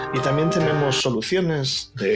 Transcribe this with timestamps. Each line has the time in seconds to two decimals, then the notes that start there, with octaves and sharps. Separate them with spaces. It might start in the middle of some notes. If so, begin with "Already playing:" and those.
Already playing: C3 D#3
0.16 D#5
0.60 C3 D#3 G#3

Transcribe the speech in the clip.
Y también tenemos soluciones